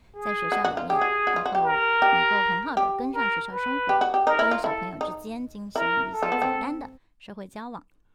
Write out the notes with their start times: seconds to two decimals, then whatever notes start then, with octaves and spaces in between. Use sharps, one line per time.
0.15 G#4
0.52 F#4
0.65 F#4
0.77 F4
0.90 G4 G#4
1.01 F#4
1.27 F#4
1.36 F4
1.46 F#4
1.55 G4
1.64 A#4
2.02 G4
2.77 G4
3.14 A#4
3.52 B4
3.89 G4
4.01 F#4
4.14 G4
4.26 D#4 A#4
4.39 E4
4.51 F4
4.64 E4 A4
5.01 D#4
5.76 E4 A#4
6.13 A4
6.23 F4
6.32 B3
6.42 C4